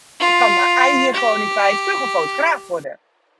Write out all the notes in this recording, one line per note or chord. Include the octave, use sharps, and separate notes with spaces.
F4
G4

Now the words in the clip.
ik kan mijn ei hier gewoon niet kwijt. Ik wil gewoon fotograaf worden.